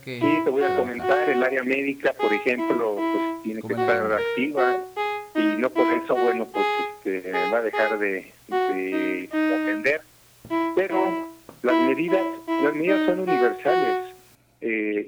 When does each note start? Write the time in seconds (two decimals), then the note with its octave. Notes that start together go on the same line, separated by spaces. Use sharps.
0.22 E4
0.61 F#4
1.01 F#4
2.20 G#4
2.59 E4
2.98 E4
3.78 F#4
4.17 A#4
4.58 F#4
4.97 G#4
5.36 D#4
5.76 E4
6.16 F#4
6.55 G#4
7.34 G#4
7.74 G#4
8.52 F#4
8.92 D#4
9.32 D#4
10.51 E4
10.91 E4
11.70 E4
12.09 E4
12.48 E4
12.88 D#4
13.28 F#4
13.67 F#4